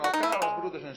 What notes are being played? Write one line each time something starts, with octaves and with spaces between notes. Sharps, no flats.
F#4
D#4
E4
G3
G#3